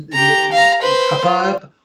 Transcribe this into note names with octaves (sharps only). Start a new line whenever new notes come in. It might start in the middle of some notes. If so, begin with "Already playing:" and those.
G4 A#5
F5 A#5
B4 C5
F4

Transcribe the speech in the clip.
الحقائق